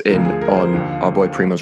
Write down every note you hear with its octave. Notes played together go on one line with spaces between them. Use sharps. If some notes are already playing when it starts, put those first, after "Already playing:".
D2 D3 F3 A#4
G#4
A#4
C5
D#2 D3 F3